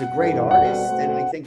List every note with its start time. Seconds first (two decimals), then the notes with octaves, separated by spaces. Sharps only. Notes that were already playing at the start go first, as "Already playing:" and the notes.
Already playing: F#5
0.16 G2 E3 G3 D4 A4
0.50 B2 G3 C4 F#4 A4 F#5
0.85 B2 A3 C4 F#4 C5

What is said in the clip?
a great artist, and I think